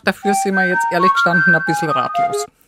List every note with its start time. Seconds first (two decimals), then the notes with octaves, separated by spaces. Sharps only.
0.24 G5
0.54 G6
0.74 A#5
0.99 C#6
1.15 F6
1.32 G6
1.67 G#5
1.89 D#6
2.14 F5
2.32 G#4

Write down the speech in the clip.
Dafür sind wir jetzt ehrlich gestanden ein bisschen ratlos.